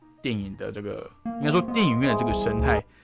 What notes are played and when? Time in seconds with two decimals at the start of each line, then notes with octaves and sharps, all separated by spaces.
1.26 A#3
1.42 C3
1.68 B3 F4 D#5
2.02 C3 E3 G#3
2.30 C2
2.59 D2 C#3 G#4 A#4